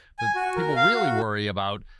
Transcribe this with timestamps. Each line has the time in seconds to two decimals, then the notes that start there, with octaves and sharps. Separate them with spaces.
0.19 G#5
0.35 F#4
0.56 A#4
0.76 F5
0.94 F#4